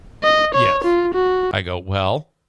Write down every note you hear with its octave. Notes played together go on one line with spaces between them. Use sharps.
D#5
C#5
F4
F#4